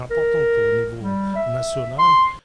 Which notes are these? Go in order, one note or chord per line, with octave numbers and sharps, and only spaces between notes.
A#4
G3
E5
C6